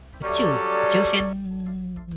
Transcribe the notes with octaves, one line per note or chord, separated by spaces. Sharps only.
F#3 G3 C#4 A4 D5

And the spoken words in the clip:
宇宙、宇宙船、